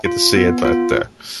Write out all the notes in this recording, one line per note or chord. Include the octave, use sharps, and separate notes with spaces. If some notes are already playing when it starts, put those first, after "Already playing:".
F4
B3
F4